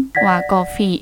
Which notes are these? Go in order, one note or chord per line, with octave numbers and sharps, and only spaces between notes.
D5 F#5 G#6 A#6 B6